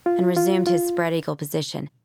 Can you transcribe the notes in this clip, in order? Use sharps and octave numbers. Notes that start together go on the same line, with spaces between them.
F4
F4
F4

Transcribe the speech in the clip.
and resumed his spread eagle position.